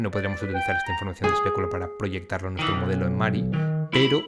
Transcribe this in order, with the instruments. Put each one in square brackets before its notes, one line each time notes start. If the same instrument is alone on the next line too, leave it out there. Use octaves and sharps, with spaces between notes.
[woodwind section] D5
B4
G5
A#5
[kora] G#4
[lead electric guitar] D#3 E3
B1
D#3
E4 B5